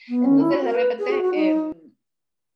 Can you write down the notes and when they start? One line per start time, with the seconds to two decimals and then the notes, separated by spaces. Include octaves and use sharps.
0.09 B3
0.25 C#4
0.40 E4
0.52 F#4
0.64 A#4
0.75 B4
0.99 G#4
1.11 F#4
1.23 F#4
1.35 D#4